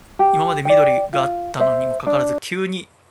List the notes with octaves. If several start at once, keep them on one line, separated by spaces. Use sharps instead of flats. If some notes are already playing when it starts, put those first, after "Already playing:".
G4
D5 G5
F4
C5 E5
D4